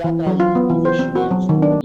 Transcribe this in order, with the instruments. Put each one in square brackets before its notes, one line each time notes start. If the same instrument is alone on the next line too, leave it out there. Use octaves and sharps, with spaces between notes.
[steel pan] E3
F#3
F4
B3
E3
C5
C4
F#4
F#3
D#3
D4